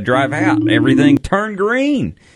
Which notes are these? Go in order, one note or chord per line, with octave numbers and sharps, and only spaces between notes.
A#2 D4
A#2 D#4
A#2 E4
D4
A#2 C4
C#4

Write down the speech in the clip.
drive out. Everything turned green.